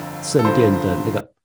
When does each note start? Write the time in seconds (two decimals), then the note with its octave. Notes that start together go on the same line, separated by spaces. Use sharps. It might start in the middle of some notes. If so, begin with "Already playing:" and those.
Already playing: G1 F2 D3
0.39 A4
0.45 G1 G2 F3 C5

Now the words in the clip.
圣殿的那个。